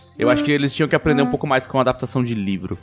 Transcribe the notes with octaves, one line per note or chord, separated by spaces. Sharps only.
D4
B3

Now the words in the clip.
Eu acho que eles tinham que aprender um pouco mais com a adaptação de livro.